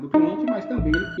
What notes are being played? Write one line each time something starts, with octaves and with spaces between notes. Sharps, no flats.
D#4
E5
A#1
F#6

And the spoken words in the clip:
do cliente, mas também que